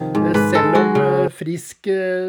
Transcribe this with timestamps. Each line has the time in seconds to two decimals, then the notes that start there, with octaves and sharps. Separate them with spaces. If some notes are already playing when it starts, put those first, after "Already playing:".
Already playing: C3 D#3 F3
0.15 G#2
0.34 G#2 B4
0.55 G#3 A4
0.75 G#3 F#4
0.95 C#3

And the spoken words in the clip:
eh, selv om eh, Frisk